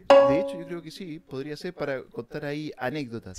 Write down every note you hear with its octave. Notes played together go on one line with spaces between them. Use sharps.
C#4 C#5 B5